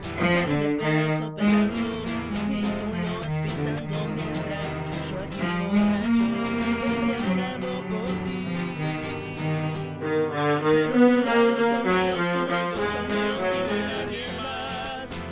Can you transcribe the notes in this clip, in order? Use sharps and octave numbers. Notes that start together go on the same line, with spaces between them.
F3
D3
D#3
G#3
A#3
A#3
G#3
F3
D#3
D3
D#3
F3
G#3
A#3
A#3
F#3
F#3
F3
D#3
D#3
D#3
D3
D#3
B3
A#3
A#3
F#3
F3
F3
G#3
G#3
F#3
G#3